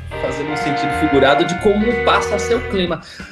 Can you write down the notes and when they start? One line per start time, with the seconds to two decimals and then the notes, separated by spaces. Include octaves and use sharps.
0.11 D4 G4 A#4 D#5
0.49 F4 F5 F#5
1.81 B3 F#4 A#4